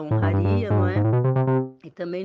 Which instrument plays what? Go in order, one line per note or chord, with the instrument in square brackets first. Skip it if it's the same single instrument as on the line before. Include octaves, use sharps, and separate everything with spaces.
[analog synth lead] A2
G2
G2
G2
G#2
G2
G#2
A2
B2
C3
C3
C3